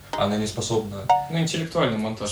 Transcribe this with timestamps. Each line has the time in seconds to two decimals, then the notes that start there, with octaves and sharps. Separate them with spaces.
0.13 F#3 G#3 D#4
1.09 D5 F#5 A#5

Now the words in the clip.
Она не способна... Ну, интеллектуальный монтаж.